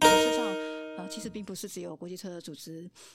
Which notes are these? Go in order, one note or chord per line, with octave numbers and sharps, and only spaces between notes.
D#4 A#4